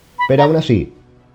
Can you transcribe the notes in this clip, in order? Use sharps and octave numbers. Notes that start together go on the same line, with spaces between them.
B5
A#5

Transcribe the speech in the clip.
Pero aún así,